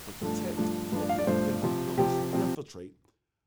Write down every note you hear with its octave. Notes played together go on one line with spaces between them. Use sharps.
G2 F3 A3 D4 A4
G2 F3 A3 D4
G2 F3 A3 D4 B4
D5
F5
D5
G2 F3 A3 D4 C5
C3 F3 C4
C3 F3 C4 G4
C3 F3 C4